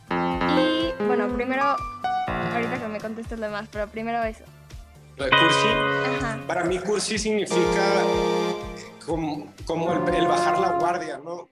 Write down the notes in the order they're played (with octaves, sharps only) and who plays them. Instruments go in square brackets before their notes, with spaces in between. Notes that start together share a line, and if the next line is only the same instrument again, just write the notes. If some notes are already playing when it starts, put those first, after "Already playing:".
[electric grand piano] F2
F2
C5
G#3
B3
D6
F#5
A#1
[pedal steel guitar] C#3 B4 C5 D#5
[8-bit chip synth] F3 G#3 D6 [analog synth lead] A#4
[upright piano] D2 F3 F#3 [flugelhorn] F4 [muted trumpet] F5